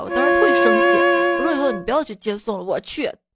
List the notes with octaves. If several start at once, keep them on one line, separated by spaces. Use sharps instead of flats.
F4 C#5